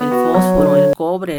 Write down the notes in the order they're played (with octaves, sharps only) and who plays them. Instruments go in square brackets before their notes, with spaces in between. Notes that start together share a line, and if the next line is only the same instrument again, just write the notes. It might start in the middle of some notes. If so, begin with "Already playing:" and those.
Already playing: [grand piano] B3
[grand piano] F#4 [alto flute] B4
[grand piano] F#3 [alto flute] C#5
[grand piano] D3